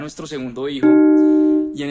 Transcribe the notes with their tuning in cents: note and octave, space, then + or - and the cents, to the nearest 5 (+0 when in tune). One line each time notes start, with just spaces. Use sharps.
D#4 -25 F#4 +45